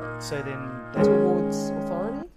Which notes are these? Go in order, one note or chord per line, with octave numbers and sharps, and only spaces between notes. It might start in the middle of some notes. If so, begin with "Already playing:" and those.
Already playing: A#2 A#3 D#4
D#3 G#3 C#4 G#4 C#5